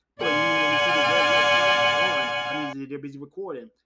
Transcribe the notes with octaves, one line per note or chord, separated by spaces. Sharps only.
D5 F#5 G#5 C6 F6